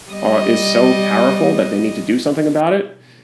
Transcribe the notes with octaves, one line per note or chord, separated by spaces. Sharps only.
G3 D#5